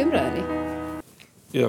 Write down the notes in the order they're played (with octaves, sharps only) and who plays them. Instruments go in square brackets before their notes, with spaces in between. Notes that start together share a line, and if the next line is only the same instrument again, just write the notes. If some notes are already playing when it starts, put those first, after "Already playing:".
Already playing: [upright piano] E2 E3 [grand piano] G3 D#4
[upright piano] E2 E3 [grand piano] B3
[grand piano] D#4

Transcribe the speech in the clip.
umræðinni. Já,